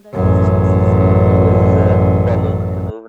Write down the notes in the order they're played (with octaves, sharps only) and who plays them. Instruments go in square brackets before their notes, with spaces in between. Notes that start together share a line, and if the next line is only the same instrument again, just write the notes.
[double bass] A1 F#2